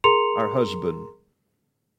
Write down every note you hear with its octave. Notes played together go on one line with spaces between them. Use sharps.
G#4 A#4 A#5 C6 C#7 F7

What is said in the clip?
Our husband